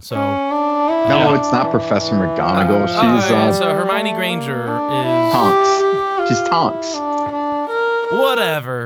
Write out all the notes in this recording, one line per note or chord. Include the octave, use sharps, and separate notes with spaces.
C#4
D4
E4
D4
E3
E3
F3
G3
A3
A#3
D4
E4
G4
G4
F4
E4
D4
D4
A#4
A#4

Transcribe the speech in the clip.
So, uh, No, it's not Professor McGonagall. uh, She's oh, uh, so Hermione Granger is Tonks. She's Tonks. whatever.